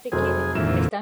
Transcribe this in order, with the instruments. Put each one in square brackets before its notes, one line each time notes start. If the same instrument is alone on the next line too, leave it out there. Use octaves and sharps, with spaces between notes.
[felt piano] F1 F#3 C4 [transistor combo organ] G#4
[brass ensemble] G#1 D3 F3 [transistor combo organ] F2 A#2 E3 [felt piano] E5 E7